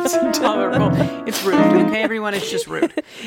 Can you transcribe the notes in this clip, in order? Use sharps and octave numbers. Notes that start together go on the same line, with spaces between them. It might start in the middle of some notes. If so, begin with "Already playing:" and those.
Already playing: F4
E4
D#4
D4
B3
F2 C3 D#3 C#4
D4
F3 G#3 C4 D#4 F4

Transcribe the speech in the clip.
It's intolerable. It's rude. Okay, everyone, it's just rude.